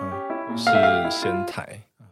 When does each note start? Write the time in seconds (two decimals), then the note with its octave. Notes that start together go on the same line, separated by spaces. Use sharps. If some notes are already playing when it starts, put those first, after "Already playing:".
Already playing: C#4
0.12 G4
0.30 E4
0.49 A#2
0.67 A3 F5
0.75 E5
0.83 G4 F5
1.05 E4
1.22 F4